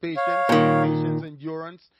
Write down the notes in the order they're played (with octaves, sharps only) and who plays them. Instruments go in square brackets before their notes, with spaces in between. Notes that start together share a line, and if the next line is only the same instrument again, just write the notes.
[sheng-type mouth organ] C#5 F5
[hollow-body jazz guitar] A#2 D#3